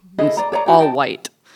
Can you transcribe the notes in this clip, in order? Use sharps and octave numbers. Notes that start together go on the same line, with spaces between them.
E4 G#4 A4 D#5
D5 A#5
A4 C#5 D5 A#5
D#4 F#4 G5
D#5 G5 A5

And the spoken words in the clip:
It was all white,